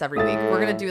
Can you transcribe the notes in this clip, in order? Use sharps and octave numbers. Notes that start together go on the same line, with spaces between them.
A2 G#3 A4 E5 A6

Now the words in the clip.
every week. We're gonna do